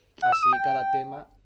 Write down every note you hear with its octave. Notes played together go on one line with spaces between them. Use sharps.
F#5
E6
D#6
G5